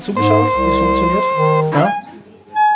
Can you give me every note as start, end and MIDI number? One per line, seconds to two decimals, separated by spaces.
0.17 0.45 44
0.17 1.60 72
0.55 1.12 36
1.34 1.71 51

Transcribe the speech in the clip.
zugeschaut, wie es funktioniert? Ja?